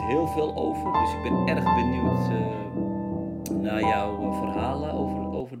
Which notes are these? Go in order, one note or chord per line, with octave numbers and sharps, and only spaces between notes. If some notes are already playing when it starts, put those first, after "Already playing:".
Already playing: E1 D#2 D#3 G5 B5
E1
D#2 D#3
B5
E1 A5 C6
E2 B2 F#3 C4
E1 A5 C6
E2 B2 F#3 C4
A1
G2 E3
A1
G2 E3
E2 G5 B5
D#3 G3 C4 D#4
E2
D#3 G3 C4 D#4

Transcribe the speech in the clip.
heel veel over, dus ik ben erg benieuwd naar jouw verhalen over, over